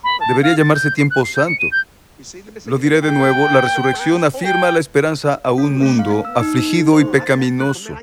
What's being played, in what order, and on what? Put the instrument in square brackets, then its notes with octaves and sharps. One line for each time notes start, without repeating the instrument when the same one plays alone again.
[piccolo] B5
A5
F5
A6
G6
C7
F#6
C7
G6
C#7
D#7
G6
[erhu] G5
G5
[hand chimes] C#4
A3
F5
E6
D#4
D#4
C5
A6
F#6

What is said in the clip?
Debería llamarse tiempo santo. Lo diré de nuevo, la resurrección afirma la esperanza a un mundo afligido y pecaminoso.